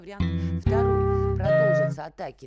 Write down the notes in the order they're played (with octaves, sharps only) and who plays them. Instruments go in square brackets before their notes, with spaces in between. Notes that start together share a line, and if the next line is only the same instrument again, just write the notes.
[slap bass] F2 E3
[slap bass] C2 G2 A#3 [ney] G4
[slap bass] C#3 E3 [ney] D#5